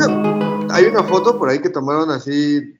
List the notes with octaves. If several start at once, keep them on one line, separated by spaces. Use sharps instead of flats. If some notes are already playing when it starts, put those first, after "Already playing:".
Already playing: D#3 G#3 D#4
F#4
G#4
B4
C#5
B4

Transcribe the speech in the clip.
esa- hay una foto por ahí que tomaron así